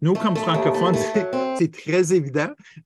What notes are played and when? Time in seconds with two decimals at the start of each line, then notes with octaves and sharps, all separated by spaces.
0.15 A3
0.35 A3
0.54 D#2
0.74 A3
0.93 A3
1.14 F#3
1.33 C4